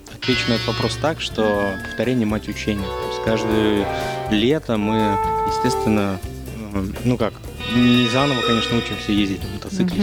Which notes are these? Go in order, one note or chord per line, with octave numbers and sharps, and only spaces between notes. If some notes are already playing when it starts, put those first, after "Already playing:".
A#2 F#3
A#3 G#6
F#4 A4 B4 C#5
G#3 D#4 F4
C3 F#3 A#4 D#5 F5 G5
A4
G4
B3 D#6 A#6
A#4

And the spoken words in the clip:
Отвечу на этот вопрос так, что повторение мать учения. То есть каждое лето мы, естественно, э, ну как, не заново, конечно, учимся ездить на мотоцикле Мгм.